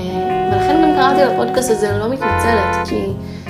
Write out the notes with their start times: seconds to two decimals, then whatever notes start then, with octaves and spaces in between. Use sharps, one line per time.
0.13 F#4
2.21 F4 A4 B4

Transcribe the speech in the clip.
ולכן גם קראתי לפודקאסט הזה לא מתנצלת, כי